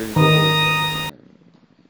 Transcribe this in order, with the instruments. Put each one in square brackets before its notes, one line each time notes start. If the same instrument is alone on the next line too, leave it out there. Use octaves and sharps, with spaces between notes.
[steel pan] D#3 [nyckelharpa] A#5 D#6